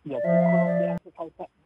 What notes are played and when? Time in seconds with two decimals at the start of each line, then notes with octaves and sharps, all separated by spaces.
0.13 D5
0.24 F3 E5
0.40 F5
0.46 E5
0.66 F3 D5